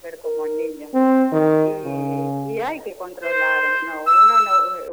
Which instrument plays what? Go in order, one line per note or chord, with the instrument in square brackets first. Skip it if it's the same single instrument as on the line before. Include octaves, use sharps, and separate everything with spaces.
[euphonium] A#4
C4
D#3
C#3
[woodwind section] C5
E6